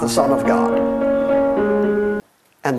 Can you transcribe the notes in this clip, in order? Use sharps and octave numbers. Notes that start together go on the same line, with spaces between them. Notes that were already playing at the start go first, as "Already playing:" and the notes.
Already playing: A#2
C#4
A#3
C#4
C#4
C#4
G#3
G#3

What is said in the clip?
the Son of God. And